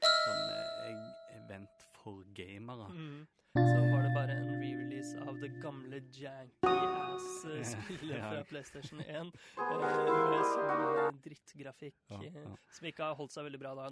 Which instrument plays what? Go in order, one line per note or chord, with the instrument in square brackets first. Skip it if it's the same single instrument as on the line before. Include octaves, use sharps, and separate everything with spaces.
[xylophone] D#5 E5 E6 F6
[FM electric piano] B2 D4 F4 A6
[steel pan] F#4 D#6
[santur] B3 G#4 C5
G#3 G4 A#4 F#5
E4 C5 F5 C6
G4 D5 D#5
A#3 D#4 F#4
F5 G#5 A5